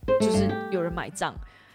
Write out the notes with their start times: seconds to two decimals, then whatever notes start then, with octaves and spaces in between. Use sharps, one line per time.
0.08 C5
0.20 A3
0.34 G2
0.49 G4